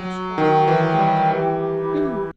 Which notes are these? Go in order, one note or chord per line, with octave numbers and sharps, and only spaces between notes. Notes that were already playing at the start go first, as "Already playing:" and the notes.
Already playing: F#3 F#4
D#3 G5
E3
G5
G3
E3 G4
E4